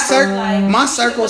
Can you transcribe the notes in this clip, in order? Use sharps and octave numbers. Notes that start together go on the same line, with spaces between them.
G3